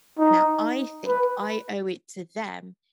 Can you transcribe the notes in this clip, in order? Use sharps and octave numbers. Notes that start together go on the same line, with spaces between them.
D#4
B4